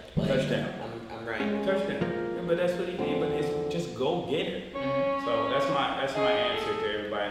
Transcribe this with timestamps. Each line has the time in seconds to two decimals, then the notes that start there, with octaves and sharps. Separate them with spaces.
0.17 D3 F3 G3 A#3
1.40 G#3 C#4
2.01 F3 A#3
2.98 E2 D3 C4
4.75 C#4 C#5
6.15 G#4 D#5
6.53 A4